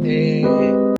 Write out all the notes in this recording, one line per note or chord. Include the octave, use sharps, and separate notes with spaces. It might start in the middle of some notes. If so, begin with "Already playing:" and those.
Already playing: D#3 G#3 B3 F4 C5
G#3 C4 G4 B4 D#5